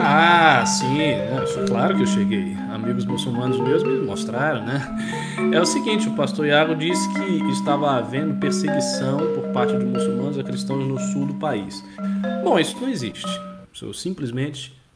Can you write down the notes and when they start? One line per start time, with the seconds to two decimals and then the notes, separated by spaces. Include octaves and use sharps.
0.04 G3 A5
0.24 G5
0.30 D3
0.42 G5
0.55 G3
0.61 A5
0.81 D3 A5
0.99 D5
1.06 D3
1.18 C5
1.31 D3
1.38 A#4
1.57 G3 G4
1.82 G3
1.95 D#4
2.07 G3
2.33 C4
2.58 C4
2.84 G3
3.09 D3 D4
3.35 C4
3.47 G4
3.60 D3
3.66 A4
3.85 D3 G4
4.11 A3
4.36 D3
4.61 C4
4.87 A3
5.12 D3
5.37 A3 F#4
5.63 A3 D#4
5.88 A3 D4
6.14 G3
6.40 C4
6.65 C4
6.90 G3 D#4
7.15 G3 D4
7.41 G3 D#4
7.66 C4 D#4
7.92 C4
8.17 G3
8.42 G3 F#4
8.68 C4 D5
8.93 G3 C5
9.19 D4 A#4
9.44 G3
9.57 A4
9.69 G3
9.95 G3 A#4
10.20 D4
10.45 G3
10.70 D4
10.97 G3
11.22 D4
11.47 D4
11.73 D4
11.98 G3
12.24 A#3 C5
12.49 D4
12.74 D4
13.00 F#3
13.24 F#3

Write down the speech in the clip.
Ah, sim, né? claro que eu cheguei. Amigos muçulmanos meus me mostraram, né? É o seguinte, o pastor Iago disse que estava havendo perseguição por parte de muçulmanos a cristãos no sul do país. Bom, isso não existe. Isso simplesmente